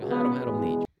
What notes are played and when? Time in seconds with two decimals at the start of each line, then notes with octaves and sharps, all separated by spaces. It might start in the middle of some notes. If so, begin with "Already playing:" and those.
Already playing: C#2 C#3 F#3
0.11 B3
0.41 E2 B2 G#3